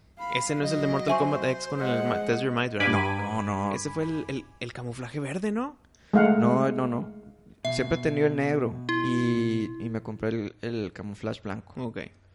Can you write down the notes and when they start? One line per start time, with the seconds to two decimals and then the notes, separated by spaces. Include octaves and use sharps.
0.19 F5 B5
0.63 F#3 D#5
1.08 C5 E5 G#5 C#6
1.81 G#3 D#5 F#5
2.80 G2 G#5 B5 D6
6.13 G#3 A3 F5 F#5
7.65 B2 E5
8.89 E4